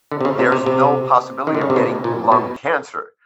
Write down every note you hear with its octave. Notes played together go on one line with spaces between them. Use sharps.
D3
C3
C#3
C3
C3
C3
D#3
D3
C#3
C3
B2
A#2
B2